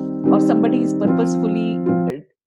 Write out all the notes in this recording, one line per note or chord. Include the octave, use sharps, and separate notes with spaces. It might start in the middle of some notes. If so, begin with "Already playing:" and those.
Already playing: D#3 G3 C4 D#4
D#3 G3 C4 D#4
F3 C4 F4
F3 C4 F4